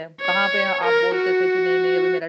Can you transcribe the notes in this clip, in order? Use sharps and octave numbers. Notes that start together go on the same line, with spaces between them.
C#5
A#4
F#4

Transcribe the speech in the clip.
हैं। कहाँ पे आप बोलते थे कि नहीं नहीं, अभी मेरा